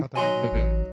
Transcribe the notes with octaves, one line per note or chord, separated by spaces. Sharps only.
F#3 D#4 G#5 C6
A1